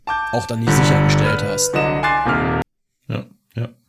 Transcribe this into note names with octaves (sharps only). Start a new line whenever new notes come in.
A5 D6 G6
G1 D3 G3
B4 F6
C2 D3 F#3 D#5 E7
G#5 C6 D6 F#6 A6 C7
D#1 D#2 C3 D6 F6